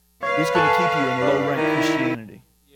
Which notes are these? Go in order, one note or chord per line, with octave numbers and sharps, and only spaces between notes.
B4 C#5 F5
A4 G#5 A5 C#6 F#6
G2 D5
D#3 E4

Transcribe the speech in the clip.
it's going to keep you in low rank Christianity.